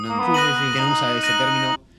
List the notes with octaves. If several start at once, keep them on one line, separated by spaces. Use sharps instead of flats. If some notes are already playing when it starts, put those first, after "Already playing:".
Already playing: D#6
A#3
B3
F#6 A#6 D#7 F#7
D#4 D#6
F#6 A#6 D#7 F#7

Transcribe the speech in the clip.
no, Sí, sí, sí. que no usa ese término,